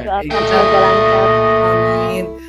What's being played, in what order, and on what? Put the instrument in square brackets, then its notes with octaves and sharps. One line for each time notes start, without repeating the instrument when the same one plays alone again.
[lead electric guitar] A#2 G5 [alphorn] A3 [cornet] D#5